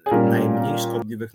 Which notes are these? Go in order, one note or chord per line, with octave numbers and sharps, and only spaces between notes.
G#4
A#2 G3 C#4 A#4